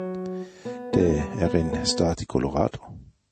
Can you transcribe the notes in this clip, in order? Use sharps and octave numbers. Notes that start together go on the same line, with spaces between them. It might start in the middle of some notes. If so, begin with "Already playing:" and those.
Already playing: F#3
B3
B3
C4
B3
G3
B3
B3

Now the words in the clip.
Det er en stat i Colorado.